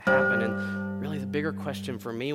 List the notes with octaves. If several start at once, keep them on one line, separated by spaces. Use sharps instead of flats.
G2 C5